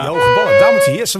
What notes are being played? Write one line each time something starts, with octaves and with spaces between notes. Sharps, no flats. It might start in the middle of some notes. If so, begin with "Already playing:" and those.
B4
C#5